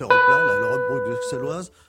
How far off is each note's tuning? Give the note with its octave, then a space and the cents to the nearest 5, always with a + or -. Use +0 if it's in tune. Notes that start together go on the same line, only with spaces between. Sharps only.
B4 +10